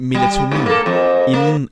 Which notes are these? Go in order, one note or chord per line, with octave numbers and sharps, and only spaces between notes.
G3
G#2 B3
A#3 A4
F2
A#3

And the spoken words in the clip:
melatonin, inden